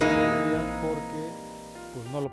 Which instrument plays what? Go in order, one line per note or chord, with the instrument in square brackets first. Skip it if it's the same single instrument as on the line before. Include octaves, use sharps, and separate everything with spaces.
[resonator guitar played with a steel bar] E3 G#3 A#3 D#4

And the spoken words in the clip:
la escudería porque pues no lo